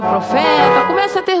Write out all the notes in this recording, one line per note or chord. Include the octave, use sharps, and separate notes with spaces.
G#2 F#3 A3
G#2 F#3 A3
G#4 B4
F#2 D3 F#3 G#4 B4